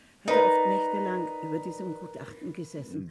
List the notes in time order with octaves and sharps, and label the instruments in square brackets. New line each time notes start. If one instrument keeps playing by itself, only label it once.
[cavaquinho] D#4 [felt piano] A#4 B4 [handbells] D5 A#5